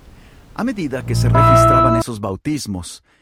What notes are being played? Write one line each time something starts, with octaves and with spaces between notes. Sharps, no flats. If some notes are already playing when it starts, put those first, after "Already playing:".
A#1
E4 E6